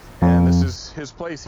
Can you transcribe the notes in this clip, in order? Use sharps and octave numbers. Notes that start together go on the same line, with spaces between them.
F2